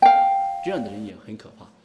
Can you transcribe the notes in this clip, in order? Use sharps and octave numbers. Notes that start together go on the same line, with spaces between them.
F5 G5